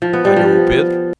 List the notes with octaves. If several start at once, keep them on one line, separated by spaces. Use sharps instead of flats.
F3
B3
G3
F3